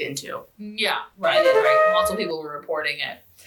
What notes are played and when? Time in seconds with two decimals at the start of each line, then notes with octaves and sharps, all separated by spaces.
1.24 E5
1.34 D#5
1.44 C5
1.54 A4
1.64 D#5